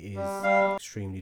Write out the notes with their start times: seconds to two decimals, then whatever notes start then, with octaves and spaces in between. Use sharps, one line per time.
0.16 G3
0.43 G3 F5